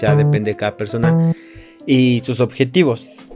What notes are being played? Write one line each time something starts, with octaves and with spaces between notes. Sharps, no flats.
D3
E3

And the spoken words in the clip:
Ya depende de cada persona y sus objetivos.